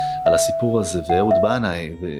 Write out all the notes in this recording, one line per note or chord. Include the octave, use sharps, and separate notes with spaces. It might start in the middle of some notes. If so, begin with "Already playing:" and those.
Already playing: F#5
E5
F#5
E5